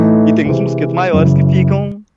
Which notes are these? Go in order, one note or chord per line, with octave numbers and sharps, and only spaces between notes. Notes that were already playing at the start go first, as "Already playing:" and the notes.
Already playing: A2 E3 A3 D#4
C3 E3 G#3
F#2 C#3 E3